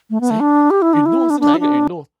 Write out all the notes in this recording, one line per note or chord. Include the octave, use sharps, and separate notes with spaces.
A3
B3
A3
D4
G4
E4
D4
E4
D4
D4
E4
D4